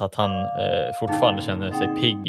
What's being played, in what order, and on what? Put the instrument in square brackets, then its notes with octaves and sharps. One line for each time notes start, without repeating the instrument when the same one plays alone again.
[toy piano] D5 D6 [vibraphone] F5
[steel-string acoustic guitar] A#2 D3 [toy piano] C#4 D#4 G#4
[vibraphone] C4 D#4 G#4 [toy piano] D#5 F#5 G5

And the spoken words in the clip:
att han eh, fortfarande känner sig pigg